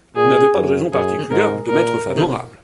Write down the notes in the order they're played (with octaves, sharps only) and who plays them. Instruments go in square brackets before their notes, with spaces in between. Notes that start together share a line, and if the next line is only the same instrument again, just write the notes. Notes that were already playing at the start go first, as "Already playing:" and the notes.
[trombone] A#2 [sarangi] G#4
[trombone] F#2
[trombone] F#2 [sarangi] G#4
[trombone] G#2 [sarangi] A#4
[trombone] A#2 [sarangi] A#4
[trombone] C3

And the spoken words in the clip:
n'avait pas de raison particulière de m'être favorable.